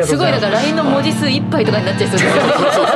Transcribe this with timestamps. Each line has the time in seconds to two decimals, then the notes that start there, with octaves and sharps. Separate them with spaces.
0.22 D3 F#3 A3
0.99 B1 A2
1.65 G4 B4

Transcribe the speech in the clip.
すごい、だから LINE の文字数いっぱいとかになっちゃいそうですよね。